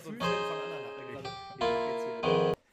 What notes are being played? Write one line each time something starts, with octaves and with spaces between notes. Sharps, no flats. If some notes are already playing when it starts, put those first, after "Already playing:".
C#4 D#4 G#4 C5
G4
A#3 E4 F4
F2 G#2 D#3 E3 G#3